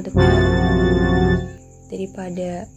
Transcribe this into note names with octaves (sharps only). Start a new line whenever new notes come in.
A#1 F#2 C3 F3 F#4 A6